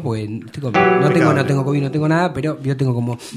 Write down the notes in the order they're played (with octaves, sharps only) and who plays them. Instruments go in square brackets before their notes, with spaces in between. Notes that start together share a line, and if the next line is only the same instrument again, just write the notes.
[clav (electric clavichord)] E3 F#3 G4